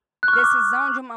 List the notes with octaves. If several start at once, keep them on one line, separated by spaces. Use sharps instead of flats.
F#6
C#6
F6
C#6
D6